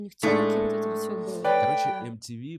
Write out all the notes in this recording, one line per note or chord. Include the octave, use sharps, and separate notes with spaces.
A2 G#3 A3 D4
B4 C#5 D5 G5